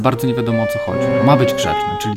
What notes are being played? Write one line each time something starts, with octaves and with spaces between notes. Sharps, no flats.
A#4
D5
B2 G3 C4 C#5
G#4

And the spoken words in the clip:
bardzo nie wiadomo o co chodzi. No ma być grzeczne, czyli